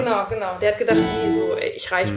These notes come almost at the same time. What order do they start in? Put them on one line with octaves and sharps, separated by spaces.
E4 A4 F#5 E5